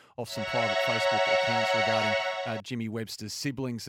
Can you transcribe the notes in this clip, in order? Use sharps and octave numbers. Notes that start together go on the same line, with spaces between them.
C#5 E5 F#5 A#5 C#6